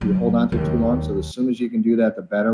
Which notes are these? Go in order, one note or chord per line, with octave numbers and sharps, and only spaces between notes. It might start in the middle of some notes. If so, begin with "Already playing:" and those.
F#3
D#2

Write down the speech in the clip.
you hold on to it too long. So as soon as you can do that, the better.